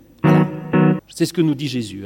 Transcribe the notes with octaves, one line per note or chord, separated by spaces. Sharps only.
D#3 F#3 B3
D#3 F#3 B3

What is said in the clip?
Voilà. C'est ce que nous dit Jésus.